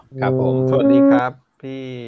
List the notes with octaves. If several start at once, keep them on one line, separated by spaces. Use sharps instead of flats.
C3
C#4